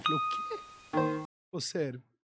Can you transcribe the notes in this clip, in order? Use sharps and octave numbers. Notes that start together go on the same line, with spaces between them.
D#6
D#3 C5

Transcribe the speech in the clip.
Eu falei, o quê? Falou, sério,